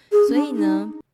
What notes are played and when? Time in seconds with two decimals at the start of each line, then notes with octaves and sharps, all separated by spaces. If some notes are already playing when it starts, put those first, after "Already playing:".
0.12 G#4
0.28 C#4
0.34 D4
0.56 D#4